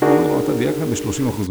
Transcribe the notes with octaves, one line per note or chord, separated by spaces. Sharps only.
D4 D#4 F#4 G#4 A#4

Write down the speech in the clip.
והוא אומר לו, אתה דייקת ב-30%